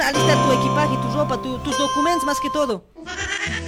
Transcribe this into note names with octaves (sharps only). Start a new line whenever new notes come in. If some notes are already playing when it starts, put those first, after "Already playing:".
C2 A#2 G3 C5
C5